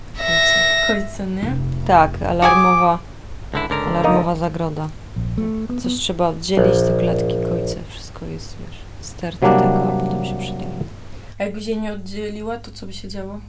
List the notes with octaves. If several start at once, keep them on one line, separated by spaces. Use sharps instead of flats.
E5 A#6
F1
F#4 G#4 G#5 D6
C#2 D3 E4
C#2 D3 A#4
A#3 D#4
A#1
A3
B3
B3
A#1
C3 F#3 G3 A#3 D4